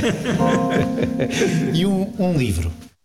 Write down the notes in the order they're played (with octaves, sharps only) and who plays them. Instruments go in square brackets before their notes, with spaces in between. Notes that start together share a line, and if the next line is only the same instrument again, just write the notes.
[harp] A#3 C4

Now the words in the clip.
E um, um, livro?